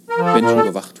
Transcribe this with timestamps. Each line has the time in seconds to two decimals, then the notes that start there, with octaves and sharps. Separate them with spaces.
0.10 A#4
0.18 F3
0.25 A4
0.41 A#2 A#4
0.56 A4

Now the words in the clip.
Menschen überwacht